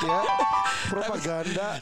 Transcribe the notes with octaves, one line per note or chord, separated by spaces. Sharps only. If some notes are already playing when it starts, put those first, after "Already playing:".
Already playing: B5 D6
A5 C#6
G5 B5
A5 C#6
B5 D6
E6 G6